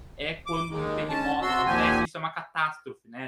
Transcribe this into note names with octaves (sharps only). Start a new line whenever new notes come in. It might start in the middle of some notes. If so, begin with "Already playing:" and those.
D6
D#2 G#3
C#4 A5
C3 F#4 C6 E6
D#2 A#2 F3 G4 G#5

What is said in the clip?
é quando um terremoto acontece, isso é uma catástrofe, né?